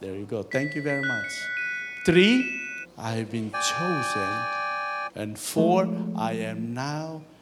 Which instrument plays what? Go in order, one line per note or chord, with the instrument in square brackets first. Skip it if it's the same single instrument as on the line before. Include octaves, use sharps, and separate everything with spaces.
[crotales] B6
B6
F#6
C#7
D#7
D#7
E7
[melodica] D5 G5 G#5
[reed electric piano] F3 G#3 A3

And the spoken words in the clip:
There you go. Thank you very much. Three, I have been chosen. And four, I am now